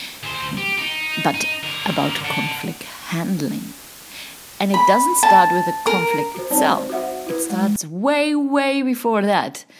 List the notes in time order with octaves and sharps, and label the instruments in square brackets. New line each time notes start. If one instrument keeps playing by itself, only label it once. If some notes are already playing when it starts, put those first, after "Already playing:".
[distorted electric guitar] D2 C5
G4
D#4
D#4
D3 A#4
F#5 A5
[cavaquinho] B5
A5
A#4
[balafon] F#4 C5
G3 C4 D#4 C#5 D5 A5
C5
F#4 C5 E5 F#5
E4 B4
G#3